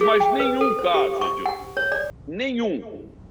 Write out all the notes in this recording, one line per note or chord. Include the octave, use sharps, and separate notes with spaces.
G#4
G5
B4
A4
C5
G4
C#6
F#5
C#5
D5